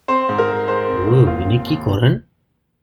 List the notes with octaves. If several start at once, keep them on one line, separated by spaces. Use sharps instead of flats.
C4 C5
G#2
A#4
G#3
G#3 C5
C4
G#2
D#2 F4 F5
C4
D#2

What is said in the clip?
ও, ইনি কি করেন?